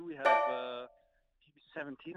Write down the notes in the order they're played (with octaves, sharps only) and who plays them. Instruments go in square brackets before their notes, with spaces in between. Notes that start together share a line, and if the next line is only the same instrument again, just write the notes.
[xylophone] C#5 D5 E5 F5 A5 D6